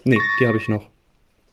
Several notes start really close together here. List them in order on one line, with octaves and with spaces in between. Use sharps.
A#6 C#6 A6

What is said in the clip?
Nee, die habe ich noch.